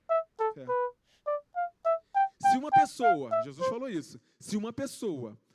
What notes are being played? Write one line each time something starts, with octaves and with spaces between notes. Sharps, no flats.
E5
A4
B4
D5
F5
E5
G5
G5
G5
F5
E5
C5